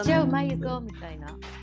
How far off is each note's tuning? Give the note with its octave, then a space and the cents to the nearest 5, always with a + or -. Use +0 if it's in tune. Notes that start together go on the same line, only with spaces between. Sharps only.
E3 +0 C#4 +0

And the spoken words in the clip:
めっちゃうまいぞみたいな。